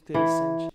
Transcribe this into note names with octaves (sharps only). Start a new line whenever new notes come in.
E3